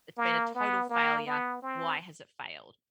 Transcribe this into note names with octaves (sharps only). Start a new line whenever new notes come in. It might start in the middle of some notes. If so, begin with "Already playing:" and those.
A#3
B3
A#3
B3
C4